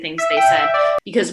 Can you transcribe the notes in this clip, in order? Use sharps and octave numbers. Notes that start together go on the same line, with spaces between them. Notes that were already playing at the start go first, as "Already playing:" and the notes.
E5
G5
E5
D5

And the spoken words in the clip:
things they said because